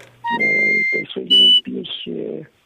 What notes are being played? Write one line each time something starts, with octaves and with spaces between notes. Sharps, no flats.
A#5
C7
F#7